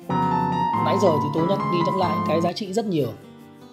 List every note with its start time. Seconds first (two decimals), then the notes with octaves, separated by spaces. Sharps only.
0.09 F2 C#3 F#3 B3 A#5
0.31 A5
0.52 A#5
0.73 A2 F#3 B3 C6
1.06 B5
1.37 D2 C#3 E3 G#3 C#4 B5
1.60 C6
1.81 B5
2.01 G#2 F3 A3 C6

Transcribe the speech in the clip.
Nãy giờ thì tôi nhắc đi nhắc lại cái giá trị rất nhiều.